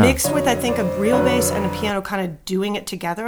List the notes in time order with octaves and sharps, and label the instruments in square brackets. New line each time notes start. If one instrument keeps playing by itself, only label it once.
[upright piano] F2 D3 F#3 C#5 D#5
C5 D5
D5
F2 D3 F#3 B4 C#5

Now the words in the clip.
mixed with I think a real bass and a piano kind of doing it together.